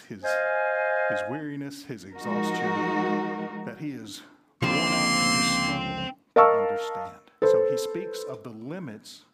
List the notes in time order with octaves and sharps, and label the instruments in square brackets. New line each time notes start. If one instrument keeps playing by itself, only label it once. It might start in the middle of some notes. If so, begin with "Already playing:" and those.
[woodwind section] C5 D#5 F5 G#5
[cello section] F3 G#3 D#4 F#4 A#4
[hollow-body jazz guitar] C#2 D3 F3 [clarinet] A#3 [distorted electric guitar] C4 [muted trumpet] C6
[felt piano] A#4 D#5 F5 A5 C#6 E6
A4 B4 C5